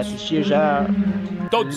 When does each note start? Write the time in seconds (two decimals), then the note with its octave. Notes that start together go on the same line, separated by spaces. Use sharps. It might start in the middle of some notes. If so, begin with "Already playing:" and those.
Already playing: G#3
0.25 G3
0.97 F3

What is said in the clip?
assistir já Todos.